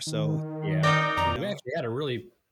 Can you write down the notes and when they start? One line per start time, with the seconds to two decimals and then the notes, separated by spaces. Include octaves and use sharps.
0.07 D#3
0.83 D#4 A#4 D5 G5 A#6
1.17 F2 A#5